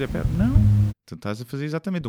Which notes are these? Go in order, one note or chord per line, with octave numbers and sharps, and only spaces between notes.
A2
B2
A#2
G#2